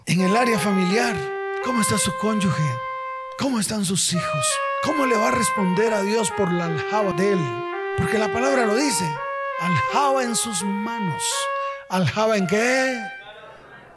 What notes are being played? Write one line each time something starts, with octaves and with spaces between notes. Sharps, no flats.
C5
G#4
G4
C5
C5
D#5
C#5
C5
A#4
G#4
G4
F4
G4
A#4
C#5
C5
G4
G#4
A#4
C#5
F5
G5